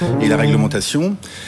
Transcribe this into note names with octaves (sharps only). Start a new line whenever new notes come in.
F3
A#2
C#3
D3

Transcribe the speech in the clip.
et la réglementation.